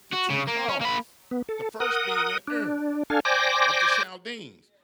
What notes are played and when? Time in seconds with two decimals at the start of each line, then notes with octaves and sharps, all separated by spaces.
0.13 F#4
0.30 C#3
0.48 A#3
0.68 C#4
0.81 A#3 B5
1.31 B3
1.49 A4
1.80 A#4 F#5 D#6
2.47 D4
3.10 D4 A4 F5 G#5
3.25 C5 D5 G5 G#5 D6 A#6